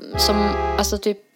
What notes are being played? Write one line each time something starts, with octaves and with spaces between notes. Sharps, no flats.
C#2 F3 G4 G#4 E5 G#5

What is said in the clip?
som, alltså typ